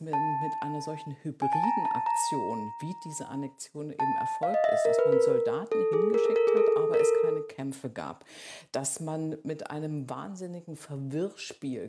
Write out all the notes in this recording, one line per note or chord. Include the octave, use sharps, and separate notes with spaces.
A5
G#5
A5
A#5
A5
A#5
A5
F5
D#5
E5
A#4
B4
A#4
A4
G#4
A#4
A4
A#4
G#4
A4
A#4
A4